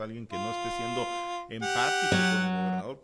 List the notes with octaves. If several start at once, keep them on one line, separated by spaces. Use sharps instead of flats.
F4
G4 F#5
F#3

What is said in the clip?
¿Alguien que no esté siendo empático con el gobernador?